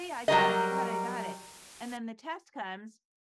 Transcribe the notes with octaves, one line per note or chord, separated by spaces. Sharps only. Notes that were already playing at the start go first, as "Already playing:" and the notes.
F#3 G3 A#4 D#5